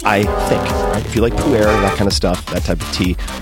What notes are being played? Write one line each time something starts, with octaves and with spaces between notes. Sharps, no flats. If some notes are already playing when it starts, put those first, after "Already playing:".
C3 G3 G#3 B3
E2 G#2
C4 G4 A4 D#5 D6 D#6